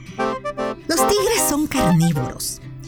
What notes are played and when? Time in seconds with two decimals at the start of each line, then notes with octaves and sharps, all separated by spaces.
0.18 A3 C4 G4 G5
0.32 C5
0.45 D5
0.58 A3 C4 G4 D5
0.97 A3 C4 G4 C5
1.07 A#4
1.17 C5
1.27 A5
1.36 C4 D#4 G4 A#5
1.76 C4 D#4 G4 A#5
1.89 A5
2.02 G5
2.15 C4 D#4 G4 A#4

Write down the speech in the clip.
Los tigres son carnívoros.